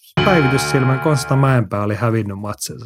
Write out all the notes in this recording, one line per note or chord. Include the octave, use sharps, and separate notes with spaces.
D2 F#7